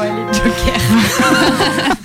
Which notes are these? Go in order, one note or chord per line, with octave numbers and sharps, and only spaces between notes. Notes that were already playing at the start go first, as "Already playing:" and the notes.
Already playing: A#2 F3
G#4
C5
A#2 F3
G#2 D#3 C5
C5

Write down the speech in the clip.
allez, Joker.